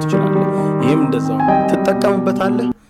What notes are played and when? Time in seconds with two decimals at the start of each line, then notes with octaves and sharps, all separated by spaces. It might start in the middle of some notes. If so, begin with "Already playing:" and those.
Already playing: D#3
0.12 G3
0.35 G3
0.58 D#3
0.80 C4
1.02 D#3
1.25 C4
1.40 G#5
1.48 G3 D#5 G5
1.71 G3
1.93 B2
2.16 G3
2.39 B2